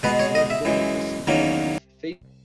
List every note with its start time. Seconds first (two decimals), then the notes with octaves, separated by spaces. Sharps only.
0.03 B2 G#3 B3 B4
0.19 C#5
0.35 D#5
0.50 E5
0.65 F#2 E3 G#3
1.27 E2 D#3 F#3 A#3 C#4